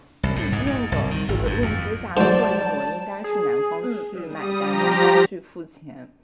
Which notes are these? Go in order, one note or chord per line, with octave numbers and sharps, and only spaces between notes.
C2
A2
G#2
G#2
C2
D#3
G#1
G2
F2
G#2 F#3 C5 D5 A5
G#4
G3 D#6
F3 G4 A#5 A#6